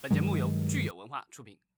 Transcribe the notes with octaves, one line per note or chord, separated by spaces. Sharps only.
G2 D#3 F#3 G#3